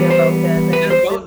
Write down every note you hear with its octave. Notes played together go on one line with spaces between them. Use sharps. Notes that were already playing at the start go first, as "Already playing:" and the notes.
Already playing: E3 G3 B3
C5
B4
C5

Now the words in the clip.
their vote doesn't. Their vote